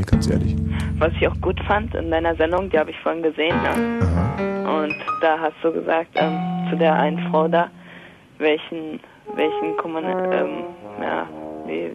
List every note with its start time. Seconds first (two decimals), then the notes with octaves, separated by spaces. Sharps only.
0.13 C2 F2 D#3 A3
3.50 E2
3.75 A#3
4.17 D#1
4.38 G3
4.90 D#7
5.08 D#6
6.17 F3 F#5
9.28 G#4
10.02 F#3
10.48 F3
10.82 G#2
11.26 D#2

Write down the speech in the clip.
ich ganz ehrlich. Was ich auch gut fand in deiner Sendung, die habe ich vorhin gesehen, ne? Aha. Und da hast du gesagt, ähm, zu der einen Frau da, welchen, welchen Kommun ähm, ja, wie